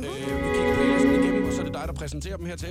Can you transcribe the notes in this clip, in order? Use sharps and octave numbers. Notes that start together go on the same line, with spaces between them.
F#3 B3 C#4 G#4 B4